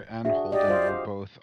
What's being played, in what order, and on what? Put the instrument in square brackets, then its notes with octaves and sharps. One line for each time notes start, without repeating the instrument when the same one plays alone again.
[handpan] D4 F#4 G#4 [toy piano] E5
[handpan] G4 D#5 [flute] D5
[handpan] F4 C5 F5